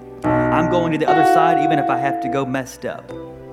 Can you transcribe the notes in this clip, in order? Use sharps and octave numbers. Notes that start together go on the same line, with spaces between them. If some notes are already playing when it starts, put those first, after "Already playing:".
B1
E4 F#4 A4 F5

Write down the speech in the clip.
I'm going to the other side even if I have to go messed up.